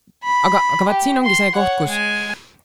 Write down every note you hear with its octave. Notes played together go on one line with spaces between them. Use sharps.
B5
G4
C6
C#5 F#5
G#3 G#5